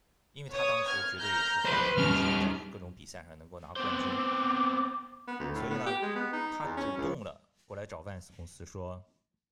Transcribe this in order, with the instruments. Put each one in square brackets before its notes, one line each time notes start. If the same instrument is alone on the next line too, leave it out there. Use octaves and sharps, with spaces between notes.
[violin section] C#5 D#6
F6 G#6
A#5 F6 G6
[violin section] B4 C6 [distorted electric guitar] C5 B5
[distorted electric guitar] G3 C#4 [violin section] F6
[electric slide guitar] B3 C4 C5 [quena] D6
[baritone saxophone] B3
D2
A2
B3
G4
G#3
B3
D#4
E2
C#4
C#2